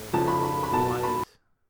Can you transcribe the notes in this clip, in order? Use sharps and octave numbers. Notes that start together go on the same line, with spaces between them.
F1 F2 C#3 F3 A5
B5
B5
B5
B1 B2 A5
B5